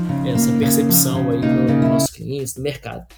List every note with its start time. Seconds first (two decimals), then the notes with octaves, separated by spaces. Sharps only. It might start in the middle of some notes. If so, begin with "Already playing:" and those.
Already playing: F3 D#4
0.09 C#3
0.35 A#3
0.62 C#3
0.89 F3
1.15 C#3
1.42 A#3 D#4
1.69 C#3
1.82 E4